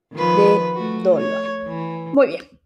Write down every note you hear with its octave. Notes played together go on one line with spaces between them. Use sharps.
D#3 F3 B4
A3 F#4
C#5
E3